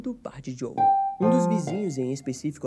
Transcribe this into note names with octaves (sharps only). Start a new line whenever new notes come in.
G5
F3
F5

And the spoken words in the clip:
do bar de Joe. Um dos vizinhos em específico